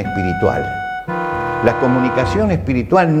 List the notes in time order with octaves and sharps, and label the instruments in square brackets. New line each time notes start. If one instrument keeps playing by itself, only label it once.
[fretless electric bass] G1 G3 B3 [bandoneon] F#5
[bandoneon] D#3 F4 B4 [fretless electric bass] F3
[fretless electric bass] E1
C#2 F#2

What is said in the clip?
espiritual. La comunicación espiritual